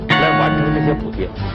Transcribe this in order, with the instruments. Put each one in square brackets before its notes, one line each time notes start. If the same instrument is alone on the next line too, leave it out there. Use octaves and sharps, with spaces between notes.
[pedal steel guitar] D#3 F4 C#5 F#5